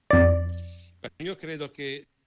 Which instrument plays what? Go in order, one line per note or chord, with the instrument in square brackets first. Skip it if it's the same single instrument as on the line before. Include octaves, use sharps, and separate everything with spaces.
[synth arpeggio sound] F2 D5